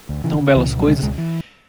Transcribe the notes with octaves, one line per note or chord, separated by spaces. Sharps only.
D2
C#3 E3
C#3
C#2 E3
B2
F#3
C#3 G#3
C#2 G#3
E3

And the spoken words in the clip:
tão belas coisas.